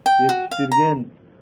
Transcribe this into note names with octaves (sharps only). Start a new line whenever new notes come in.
G5
F#4
F5
A#5